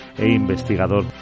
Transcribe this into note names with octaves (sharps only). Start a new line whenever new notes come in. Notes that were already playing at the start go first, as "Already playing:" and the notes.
E2 B2 C4